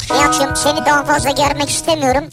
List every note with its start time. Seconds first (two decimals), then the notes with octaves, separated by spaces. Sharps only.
0.10 D#4 B4 F#5